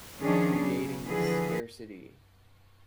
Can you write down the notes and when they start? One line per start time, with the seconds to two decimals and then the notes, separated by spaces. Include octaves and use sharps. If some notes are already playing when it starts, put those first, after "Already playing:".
0.20 D#3 F3 C#4 D4 G#4
0.59 C#3 F#3
1.04 D3 E3 F3 G#4 B4